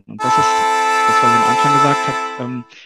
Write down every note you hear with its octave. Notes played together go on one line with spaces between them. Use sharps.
C4 E4 A4